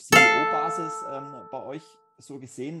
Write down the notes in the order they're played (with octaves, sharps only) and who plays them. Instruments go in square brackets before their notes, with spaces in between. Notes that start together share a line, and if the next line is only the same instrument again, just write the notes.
[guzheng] A4 F5